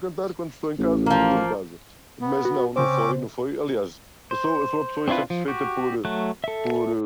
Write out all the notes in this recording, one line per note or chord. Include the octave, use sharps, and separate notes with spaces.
A1
F3 A#3
B3
F#4
C#3 C4 C#4 C5 D6
C5
C4 D4 E4 F4 B4
F3
F#4 G4
F#3 A3 F#6
A4 E5